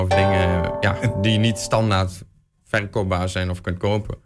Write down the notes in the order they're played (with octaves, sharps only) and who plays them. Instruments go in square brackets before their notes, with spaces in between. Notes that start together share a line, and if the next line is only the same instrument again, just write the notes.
[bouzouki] C3 A3 D5 G5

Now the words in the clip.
of dingen ja, die niet standaard verkoopbaar zijn of kunt kopen.